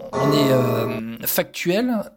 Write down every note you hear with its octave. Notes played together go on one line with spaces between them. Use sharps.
G#2 C3 F3 A3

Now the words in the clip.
on est euh, factuel.